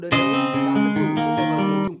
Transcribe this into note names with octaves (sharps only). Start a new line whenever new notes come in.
C#3 C5 D#5
C4
C#3
G#3
D#3
A#3
D#3
G3